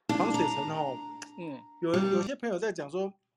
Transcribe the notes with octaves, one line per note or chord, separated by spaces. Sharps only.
D4
A#5
G3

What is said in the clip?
防水层哦，嗯，有有些朋友在讲说，